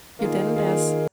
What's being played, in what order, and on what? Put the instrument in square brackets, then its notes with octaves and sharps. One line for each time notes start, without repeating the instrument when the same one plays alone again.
[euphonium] D#3 [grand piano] A#3 F4 G#4
[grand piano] A#3 F4 G#4